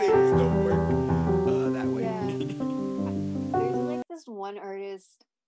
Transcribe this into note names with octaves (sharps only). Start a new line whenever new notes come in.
A4
C3 G4
E2
G3
E2
C3
E2
F#3 G4
C3
C4
C3
F#3
C3
D3
C4
G3
G2
D3
C4
C3 F#4
B3